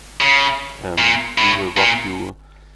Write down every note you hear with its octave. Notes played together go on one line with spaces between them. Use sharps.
C#3
A#2
A2
A#2